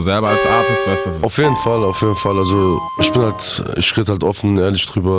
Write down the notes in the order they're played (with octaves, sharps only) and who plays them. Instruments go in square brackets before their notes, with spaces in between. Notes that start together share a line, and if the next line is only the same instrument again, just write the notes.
[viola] G4 C#5
[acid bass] D1 [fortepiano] A5 [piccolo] C6
[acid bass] E3
[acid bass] F#2 [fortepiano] D#4